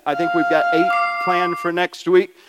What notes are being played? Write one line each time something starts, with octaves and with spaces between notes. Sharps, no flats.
F5
D6 C7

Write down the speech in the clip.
I think we've got eight planned for next week.